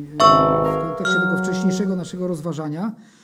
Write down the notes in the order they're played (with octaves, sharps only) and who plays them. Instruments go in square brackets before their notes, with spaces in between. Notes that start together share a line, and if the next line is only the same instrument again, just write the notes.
[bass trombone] G#1 [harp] B4 [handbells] E5 C#6 E6
[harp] G#4 A#4 F5
[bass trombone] F#3 [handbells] F6